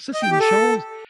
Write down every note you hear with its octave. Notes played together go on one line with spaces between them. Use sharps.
D#5
G5
G4
A4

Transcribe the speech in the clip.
Ça, c'est une chose.